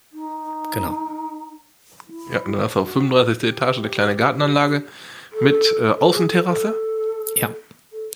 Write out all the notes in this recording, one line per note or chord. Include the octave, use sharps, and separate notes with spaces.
D#4
E4
F#4
G4
A4
A4
G#4
A4
A4
A4